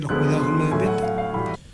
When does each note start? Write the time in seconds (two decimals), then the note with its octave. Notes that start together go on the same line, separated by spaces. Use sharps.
0.09 D2 D3 F3 G#3 B3 F#6
0.40 C6
0.71 A2 F#3 A3 G#5
0.87 F#5
1.03 F5
1.18 F5
1.34 A2 E3 G3 B5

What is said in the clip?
los cuidados del medio ambiente?